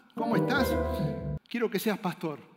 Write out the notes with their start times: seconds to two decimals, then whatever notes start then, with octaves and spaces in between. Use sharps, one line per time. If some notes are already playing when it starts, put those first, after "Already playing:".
0.17 A#3 D4
0.32 D#3 G3 B4
0.57 D#2 F4 B4 C5
0.71 B3 E4
0.99 D3
1.21 C2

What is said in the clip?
¿cómo estás? Quiero que seas pastor.